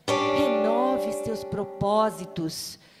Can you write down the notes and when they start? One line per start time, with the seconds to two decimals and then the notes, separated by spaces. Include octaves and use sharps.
0.08 G3 C#4 D4